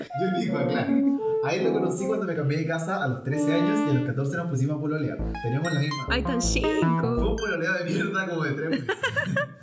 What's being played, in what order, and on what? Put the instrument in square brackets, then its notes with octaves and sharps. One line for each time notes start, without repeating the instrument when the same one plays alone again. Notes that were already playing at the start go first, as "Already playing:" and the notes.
[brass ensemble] F5
F3 A#3 B3 C#5
C#4
A4
D3 E3 C4 F#4
C4
D4
[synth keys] A1
G#5
A#6
C6
C#2
F3
A1
D#4
E3
B2
A1
G6